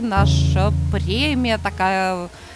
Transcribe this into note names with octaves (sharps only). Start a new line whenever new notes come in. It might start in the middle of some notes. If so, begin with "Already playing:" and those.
E2 C#3